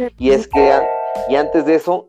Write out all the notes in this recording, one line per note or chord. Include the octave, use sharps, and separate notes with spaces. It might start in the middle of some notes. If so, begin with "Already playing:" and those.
A#4 C5 D#5 E5 F#5 A5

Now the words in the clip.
Y es que y antes de eso